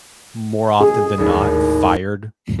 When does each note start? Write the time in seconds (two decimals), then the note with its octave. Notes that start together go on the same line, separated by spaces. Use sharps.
0.81 G#4
1.18 G#1 D#2 A2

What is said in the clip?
more often than not fired